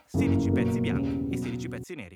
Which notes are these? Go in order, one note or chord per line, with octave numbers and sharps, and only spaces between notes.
G1 F#2 C#3 E3 A#3
B2 F#3 A#3
E2 C#3 G3 C#4
B2 F#3 B3